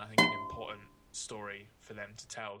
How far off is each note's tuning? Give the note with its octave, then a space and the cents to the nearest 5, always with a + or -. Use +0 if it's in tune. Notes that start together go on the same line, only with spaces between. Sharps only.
C6 -30